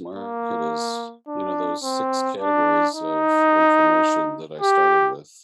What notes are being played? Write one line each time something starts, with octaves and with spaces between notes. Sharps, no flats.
A#3
D4
C4
D4
D#4
G4